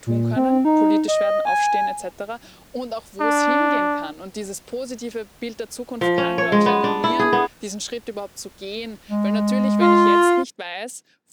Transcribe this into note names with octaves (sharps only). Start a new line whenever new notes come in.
A#2
C4
D#4
D#5
G#5
D4
F3
C#4
C#5
G#3
B3
D4
E4
G#4
B3
G#3
F4